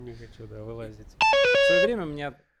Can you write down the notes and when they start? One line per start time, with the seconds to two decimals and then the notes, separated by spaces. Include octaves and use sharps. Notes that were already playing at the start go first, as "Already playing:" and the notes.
1.22 A5
1.33 C#5
1.44 B4
1.55 C#5